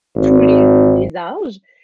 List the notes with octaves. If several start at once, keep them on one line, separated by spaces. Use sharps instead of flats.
G#1